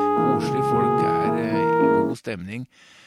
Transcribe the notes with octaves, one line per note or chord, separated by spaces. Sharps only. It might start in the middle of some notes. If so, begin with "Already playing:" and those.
Already playing: G2 G#4
E3 A#3
C#2 G#4
B2 A#3
E3
A#3 E4
E3 A#4
A#3 C#4 E4 G#4